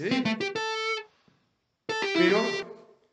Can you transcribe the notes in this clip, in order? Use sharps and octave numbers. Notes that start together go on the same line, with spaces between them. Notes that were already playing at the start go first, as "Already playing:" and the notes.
C4
A3
G4
A4
A4
G4
E4
G4